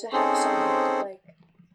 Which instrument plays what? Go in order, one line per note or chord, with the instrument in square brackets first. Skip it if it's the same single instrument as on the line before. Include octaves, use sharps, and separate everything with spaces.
[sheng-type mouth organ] C4 C#4 D#4 G#4 A4 C5